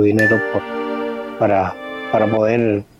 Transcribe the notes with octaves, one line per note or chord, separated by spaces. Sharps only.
A#3 D4 G4 A#4 D5 A6
C4 D#4 A4 D5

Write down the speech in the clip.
dinero por, para, para poder,